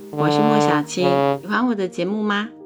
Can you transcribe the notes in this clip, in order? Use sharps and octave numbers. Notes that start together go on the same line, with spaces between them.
D3
C#3